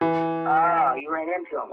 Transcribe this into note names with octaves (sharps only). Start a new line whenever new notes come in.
E3